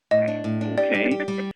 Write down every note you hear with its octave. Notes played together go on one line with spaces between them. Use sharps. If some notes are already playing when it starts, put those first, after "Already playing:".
A2 D#5
D4
A2
D4
G4 D5
G3
G4
G3